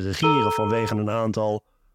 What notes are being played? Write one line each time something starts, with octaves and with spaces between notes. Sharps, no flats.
A4 A#5 E6 D#7 G7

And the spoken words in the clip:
regeren vanwege een aantal